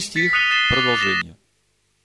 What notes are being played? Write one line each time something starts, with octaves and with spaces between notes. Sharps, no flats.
A6 B6 C#7
D#6 F#6 C#7 D#7 F7 G7
A6 C7 E7 G7
D6 A6
A#6 E7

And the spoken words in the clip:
стих, продолжение.